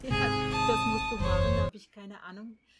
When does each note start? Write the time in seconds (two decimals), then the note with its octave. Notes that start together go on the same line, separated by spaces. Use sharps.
0.11 G#1 G#2 C3 G#4 G#5
0.51 A5 D#6
1.20 F#1 E2 C5 C#5